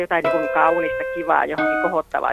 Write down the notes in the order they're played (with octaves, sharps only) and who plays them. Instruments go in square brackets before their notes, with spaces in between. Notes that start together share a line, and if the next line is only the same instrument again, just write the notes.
[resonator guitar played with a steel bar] B4 E5 [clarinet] C5
[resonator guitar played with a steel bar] D#4 [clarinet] F#5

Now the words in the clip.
jotain niin kuin kaunista, kivaa, johonkin kohottavaa,